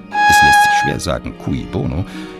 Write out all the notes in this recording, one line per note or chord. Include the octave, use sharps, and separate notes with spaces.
G#5